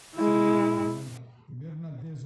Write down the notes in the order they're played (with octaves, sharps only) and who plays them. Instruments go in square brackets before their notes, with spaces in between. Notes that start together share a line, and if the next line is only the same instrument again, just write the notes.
[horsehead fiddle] G#3 E4